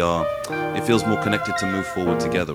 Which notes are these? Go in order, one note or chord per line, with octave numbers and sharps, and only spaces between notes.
D5 D#5
D#3 F4 D5 G5
C5 F5
A#6
E2 A#2 A#3